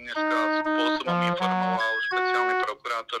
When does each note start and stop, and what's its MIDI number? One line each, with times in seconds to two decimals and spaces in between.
0.16 0.60 63
0.65 0.95 63
1.07 1.33 53
1.40 1.75 54
1.80 2.11 92
2.12 2.62 66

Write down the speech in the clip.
dneska spôsobom informoval špeciálny prokurátor